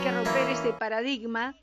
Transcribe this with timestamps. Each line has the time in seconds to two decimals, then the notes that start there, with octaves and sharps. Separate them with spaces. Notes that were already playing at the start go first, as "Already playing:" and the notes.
Already playing: F#3 C#4 B4
0.25 E3 A#3 E4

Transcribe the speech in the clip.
que romper ese paradigma